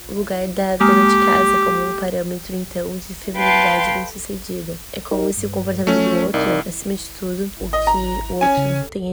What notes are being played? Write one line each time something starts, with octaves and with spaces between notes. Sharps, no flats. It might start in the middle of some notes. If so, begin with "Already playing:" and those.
G#3 A#3 G4
B4 F5 G5 A5 C6
D#4 G4 A#4
G2
F3 A3 C#4 C#5
C2 D#4 A#4 D5
G#1
D#5
A#5
C#4 G#5
C#3